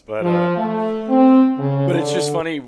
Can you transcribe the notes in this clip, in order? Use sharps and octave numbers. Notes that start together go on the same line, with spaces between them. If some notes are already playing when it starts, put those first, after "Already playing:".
F3
A3
C4
C#3
D3